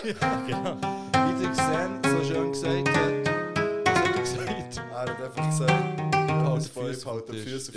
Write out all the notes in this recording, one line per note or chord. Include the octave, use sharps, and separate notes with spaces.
A#3 C4
G3
G3
A2 C4
A3
C4
A3
C#3 C#4
C#3
C#3
D#4
G#3 D4
F3 D#4
G#3 E4
F#3 F#4
F4
F#4
B2
B2
A#3
A#3
D#3
F#3 G4
D#3
G4
D#3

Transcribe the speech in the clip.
Genau. Wie der Xen so schön gesagt hat, was hat er gesagt? Er hat einfach gesagt, Ich behalte die Füße auf.